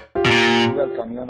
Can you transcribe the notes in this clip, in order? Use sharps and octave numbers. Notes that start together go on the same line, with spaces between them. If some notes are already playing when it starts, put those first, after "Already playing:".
F4 G4
B2
A#2